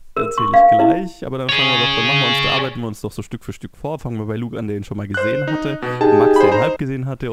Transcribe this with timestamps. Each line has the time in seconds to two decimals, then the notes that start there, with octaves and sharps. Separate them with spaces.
0.17 A#4
0.38 C#6
0.54 F5
0.79 E4
1.49 G#4 C#5
5.14 C5 F#6
5.47 D#4
5.82 B2
6.01 D#4 G4 G#4 A5
6.36 C5 B5
6.51 D#4 C5 A#5